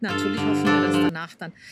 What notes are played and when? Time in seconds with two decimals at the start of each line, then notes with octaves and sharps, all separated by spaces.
0.09 G2 F4 A4
0.36 G2 D3
0.65 F3 D4 A4
0.94 F3